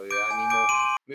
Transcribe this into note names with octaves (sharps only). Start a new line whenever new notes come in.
D6 G6 D7
G#5
D6 G6 D7
C6 D#7